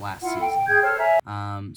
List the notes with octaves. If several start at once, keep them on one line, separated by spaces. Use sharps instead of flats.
E4 F4 F#5
A4 G5
G5
G#4 G5 G6 G#6
A4 C5 C#5 F6
C#5 E5 G#5 A#5